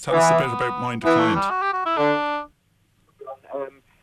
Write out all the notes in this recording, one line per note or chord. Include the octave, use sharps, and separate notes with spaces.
E3 B3
E3 B3
A3
G3
F#4
G4
F#4
E4
D3 D4